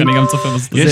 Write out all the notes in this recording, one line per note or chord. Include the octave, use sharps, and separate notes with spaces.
G4 D5 C6 E6